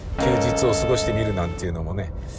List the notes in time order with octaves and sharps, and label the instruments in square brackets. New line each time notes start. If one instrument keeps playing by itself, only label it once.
[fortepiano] C#2 A#4 [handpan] C#4 [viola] A4 [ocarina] D#5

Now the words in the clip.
休日を過ごしてみるなんていうのもね、